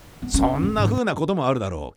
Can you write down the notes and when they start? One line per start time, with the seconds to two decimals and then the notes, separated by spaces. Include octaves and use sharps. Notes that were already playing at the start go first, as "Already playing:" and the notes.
0.22 B3
0.34 C#4
0.62 D#3
0.78 G#2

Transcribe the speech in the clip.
そんな風なこともあるだろう。